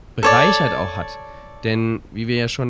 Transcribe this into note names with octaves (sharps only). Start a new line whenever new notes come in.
A4 C#5 D5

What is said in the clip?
bereichert auch hat. Denn wie wir ja schon